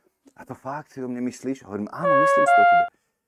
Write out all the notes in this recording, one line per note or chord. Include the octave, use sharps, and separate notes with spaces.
C#5
F5